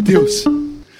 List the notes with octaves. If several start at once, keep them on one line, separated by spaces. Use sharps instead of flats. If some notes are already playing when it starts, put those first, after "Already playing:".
Already playing: G#3
G#4
D4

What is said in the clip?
Deus.